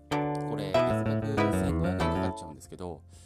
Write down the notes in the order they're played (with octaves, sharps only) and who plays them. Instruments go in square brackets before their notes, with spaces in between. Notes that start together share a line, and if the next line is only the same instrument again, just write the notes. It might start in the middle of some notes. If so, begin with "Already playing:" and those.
[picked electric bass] D3 [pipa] F#3 B3 D4
[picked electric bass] B2 [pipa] B3 E4 B4 E5
[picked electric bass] A2
A2
A2
[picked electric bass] G#2 [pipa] B3 E4 B4 E5
[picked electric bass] F#2
E2
F#2
[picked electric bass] E2 [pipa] A3 C#4 E4 A4
[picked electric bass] F#2